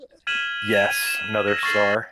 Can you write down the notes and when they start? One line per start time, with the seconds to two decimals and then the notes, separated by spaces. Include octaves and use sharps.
0.27 F6 G#6 B6 D#7 E7 F#7
0.73 G#6 E7 F7
0.90 D#7
1.07 E7
1.47 E6 A#6
1.63 C#6 F6 A6 C7 F#7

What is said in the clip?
Yes, another star.